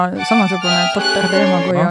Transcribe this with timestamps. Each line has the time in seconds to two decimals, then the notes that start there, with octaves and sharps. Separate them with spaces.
0.17 F#5 A5 D6
0.62 E5 G5 G#5 D#6 F6
0.97 A3 C#4 G4 G#4 G#5 F#6
1.32 C#4 D4 A4 C#5 C6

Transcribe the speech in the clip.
samasugune totter teema, kui no.